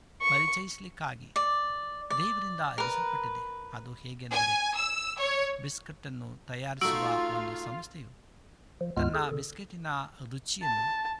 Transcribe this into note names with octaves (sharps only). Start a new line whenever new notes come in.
C#6
D5
D5
A#4 B4
G#5
E6
C#5
A3 D#4 F4 F#4 F5 E6 D7 F#7
F3
D2 G#2 G#3 B3 F4 F6
G#4 A4
D3
A5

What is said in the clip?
ಪರಿಚಯಿಸಲಿಕ್ಕಾಗಿ ದೇವರಿಂದ ಅರಿಸಲ್ಪಟ್ಟಿದೆ. ಅದು ಹೇಗೆಂದರೆ ಬಿಸ್ಕೆಟನ್ನು ತಯಾರಿಸುವ ಒಂದು ಸಂಸ್ಥೆಯು ತನ್ನ ಬಿಸ್ಕೆಟಿನ ರುಚಿಯನ್ನು